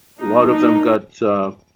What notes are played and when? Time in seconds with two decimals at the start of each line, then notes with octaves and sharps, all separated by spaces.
0.20 F#3 A#3 D4 D#4
0.50 D#4